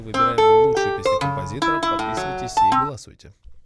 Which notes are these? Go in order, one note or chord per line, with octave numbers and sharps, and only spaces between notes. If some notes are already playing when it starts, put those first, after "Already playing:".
C4
A4
G4
C5
C#3
E4
E4
A2
F#3
A5
C4